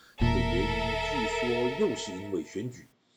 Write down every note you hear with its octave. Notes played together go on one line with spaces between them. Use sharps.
E1 A#2 A4 A#4 E5